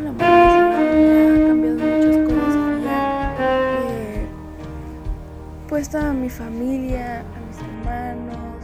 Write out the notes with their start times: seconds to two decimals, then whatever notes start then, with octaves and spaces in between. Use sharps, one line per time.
0.20 F4
0.73 D#4
1.78 D#4
2.32 D4
2.84 C#4
3.37 C4